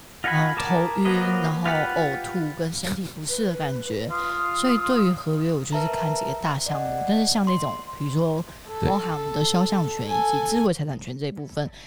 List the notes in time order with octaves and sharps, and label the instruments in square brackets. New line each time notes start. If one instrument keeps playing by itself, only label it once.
[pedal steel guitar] F4 D#5 F#5 G#5 B5
G#4 A#4 A5 D6
F3 F#3 A#3 B4 D#5
F4 G4 B4 F#5 B5
[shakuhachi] B4
[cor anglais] F4 [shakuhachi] D#6
[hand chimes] A#4 B4 E5 A5 A#5
D5 D#5 F#5
C6
[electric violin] A4
A4 G#5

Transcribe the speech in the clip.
呃，头晕，然后呕吐跟身体不适的感觉。所以对于合约，我就是看几个大项目。但是像那种，比如说包含我们的肖像权以及智慧财产权这一部分，